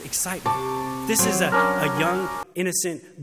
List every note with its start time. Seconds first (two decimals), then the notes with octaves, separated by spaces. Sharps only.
0.46 C3 A5 C#6 D6
1.19 F#3 C4 C5
1.52 C#4 D4 A#4
1.97 G#5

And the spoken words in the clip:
excitement. If this is a, a young, innocent